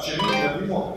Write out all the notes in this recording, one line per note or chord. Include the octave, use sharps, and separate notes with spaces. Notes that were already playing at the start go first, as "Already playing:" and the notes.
C5 G5 B5 D#6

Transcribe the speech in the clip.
če mi naredimo